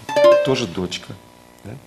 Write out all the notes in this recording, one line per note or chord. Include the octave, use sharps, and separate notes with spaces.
A5
D5
F4
C5